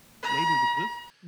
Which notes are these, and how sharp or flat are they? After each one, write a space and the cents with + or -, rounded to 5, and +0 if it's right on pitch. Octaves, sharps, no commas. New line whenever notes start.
A#5 +40